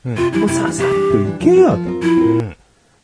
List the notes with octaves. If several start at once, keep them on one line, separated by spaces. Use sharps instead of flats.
C3 F4
E3 G3 D4 E4
C3 E4
E3 G3 D4
C3 G4
E3 G3 D4
C3
E3 G3 D4
F3
C4 F4 A#4
F3
C4 F4 A#4
F3 E4
C4 F4 A#4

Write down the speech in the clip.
うん。もうささっと行けよと。うん。